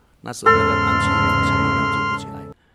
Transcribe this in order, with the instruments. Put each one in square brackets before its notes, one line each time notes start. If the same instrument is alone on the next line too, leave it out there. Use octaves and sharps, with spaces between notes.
[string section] E2 G#2 C#3 [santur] A4 [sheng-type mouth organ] C6 F6